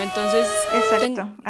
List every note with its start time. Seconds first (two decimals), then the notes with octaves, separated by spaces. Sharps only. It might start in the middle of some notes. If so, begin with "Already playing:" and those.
Already playing: F#4
0.13 D#5
0.40 G#4
0.70 A4 E5